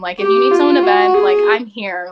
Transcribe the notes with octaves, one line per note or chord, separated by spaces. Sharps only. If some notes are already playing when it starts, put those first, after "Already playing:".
G4
F4
F#4
G#4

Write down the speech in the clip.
Like if you need someone event like i'm here.